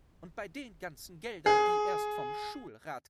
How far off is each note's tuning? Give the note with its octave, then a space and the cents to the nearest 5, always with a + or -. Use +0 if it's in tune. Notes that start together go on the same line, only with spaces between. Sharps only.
G#4 +15